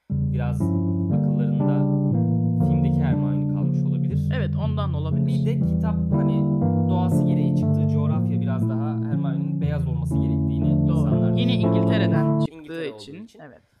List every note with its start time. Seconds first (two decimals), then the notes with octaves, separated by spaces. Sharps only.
0.10 E2 C#3 G3
0.60 G2 F3 C#4 E4
1.10 D3 G3 A#3
1.60 C#3 G3 D4
2.10 A2 E3 A#3
2.60 E2 D3 F3 A#3
3.10 C#3 G3 D4
3.60 C#3 F3 A#3
4.11 F2 D3 G3
4.60 F2 C#3 F3
5.11 C#3 F3 A3
5.61 E2 E3 G3
6.11 D3 G3 A#3 E4
6.61 G2 E3 A#3
7.12 C#3 F3 A3 D4
7.62 G2 D3 A3
8.11 A2 F3 A#3
8.61 A#2 A3 E4
9.12 D3 F3 C#4
9.61 E2 C#3 E3
10.11 F2 D3 A3 C#4 E4
10.62 E2 D3 F3 A3 D4
11.12 A#2 F3 A3
11.61 A2 F3 A3 C#4 E4
12.12 D3 A3 E4